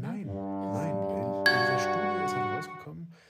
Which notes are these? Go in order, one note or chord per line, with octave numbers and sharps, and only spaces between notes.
G2
F#4 G#6